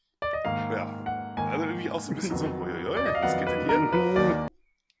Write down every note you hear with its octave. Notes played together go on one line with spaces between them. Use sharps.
D5
D#5
G#2 D#3 A#3 F5
F#5
G#2 D#3 A#3 G#5
F2 D#3 F#3 B3
D5
D#5
F5
F2 D#3 F#3 B3 F#5
B4
A#4
B4
D#2 D#3 A#3 D5